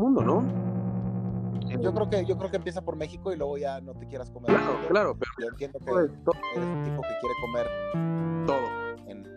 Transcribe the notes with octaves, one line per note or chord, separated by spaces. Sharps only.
A#2 F3 F#3
D3 F3 A3 G#4
C6
F3
D3
E5
C6
D5
E3
A#4